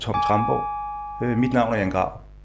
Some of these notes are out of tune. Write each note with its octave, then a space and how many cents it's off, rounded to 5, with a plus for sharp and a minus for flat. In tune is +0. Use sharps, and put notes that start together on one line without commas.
G#5 +0 D6 -20